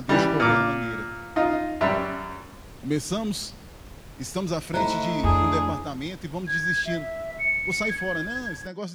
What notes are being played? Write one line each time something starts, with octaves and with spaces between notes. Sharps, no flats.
E3 G3
A#2 D6
D#4 F4
F#2 G3 E5
A3 D#4 E4 C5 A#5 F#6
F2 D4 G#4
G#6
E5
C#7
G#6